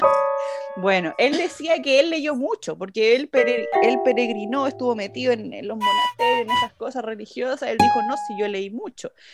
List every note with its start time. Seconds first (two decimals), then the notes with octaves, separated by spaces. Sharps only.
0.02 C#5 D5 A5 B5 D#6
3.37 A#4 D5 B6
3.72 F4 G4 E5 F#5 G5
5.82 B5
6.20 A#5
6.49 B5
7.79 G#5